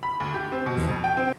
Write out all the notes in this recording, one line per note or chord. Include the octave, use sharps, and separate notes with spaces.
B5
D2
G4
C4
B2
F2
G5
C4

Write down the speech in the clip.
เนี่ย